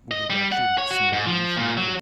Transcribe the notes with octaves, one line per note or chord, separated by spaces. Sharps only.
D#5
G3
F#5
C#5
F#4
G#2
F3
A#2
F#3